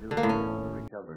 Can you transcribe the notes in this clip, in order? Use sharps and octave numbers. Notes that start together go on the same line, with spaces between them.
D3
A#3
A2
C#4